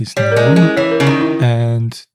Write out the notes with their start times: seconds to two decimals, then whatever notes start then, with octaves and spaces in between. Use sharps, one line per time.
0.17 G3 C#5
0.32 G#3 A#4
0.46 C#4
0.56 G#3
0.62 E4
0.77 E3 C#5
0.91 A#4
1.00 C#3
1.06 D#3 C#4
1.21 E4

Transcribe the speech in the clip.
is known, and